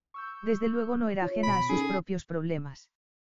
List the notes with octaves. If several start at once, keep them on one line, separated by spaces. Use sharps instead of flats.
C#6 E6 G6
F4 C#5
B2 B5 D7
C#4 D#4 G#4 A4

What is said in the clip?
Desde luego no era ajena a sus propios problemas.